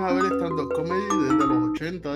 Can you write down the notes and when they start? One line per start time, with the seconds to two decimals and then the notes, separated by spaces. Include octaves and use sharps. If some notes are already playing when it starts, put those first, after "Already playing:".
Already playing: F#4
0.10 C#4
0.21 D#6
0.31 B4
0.51 F#4
0.71 B4
0.91 F#4
1.10 D#4 D6
1.30 D#4 E6
1.40 D#6
1.50 D#4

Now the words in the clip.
a ver stand-up comedy desde los 80